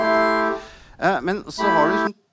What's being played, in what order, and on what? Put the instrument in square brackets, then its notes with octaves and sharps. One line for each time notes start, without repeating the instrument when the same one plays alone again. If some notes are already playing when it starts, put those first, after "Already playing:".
Already playing: [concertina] A3 E4 G4 C6
A3 E4 G4 B5